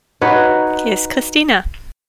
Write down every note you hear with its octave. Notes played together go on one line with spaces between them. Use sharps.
D#4 F#4 B4 C#5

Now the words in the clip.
Hier ist Christina.